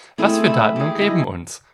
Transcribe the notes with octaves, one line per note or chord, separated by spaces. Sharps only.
A3 C4 E4 G#4
E5 B5
G4 G#4
E4 D#5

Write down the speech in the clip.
Was für Daten umgeben uns?